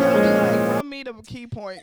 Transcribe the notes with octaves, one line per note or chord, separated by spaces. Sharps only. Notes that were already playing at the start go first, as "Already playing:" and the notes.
Already playing: A#2 F3 C#4
G#3
A#2